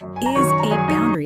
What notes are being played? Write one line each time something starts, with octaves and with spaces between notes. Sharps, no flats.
F#2
G#5
A#5
D#3 F#3 C#4 C#5 C#6
C#6
A#5
F#2 G#4 G#5
D#4 D#5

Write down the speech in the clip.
is a boundary.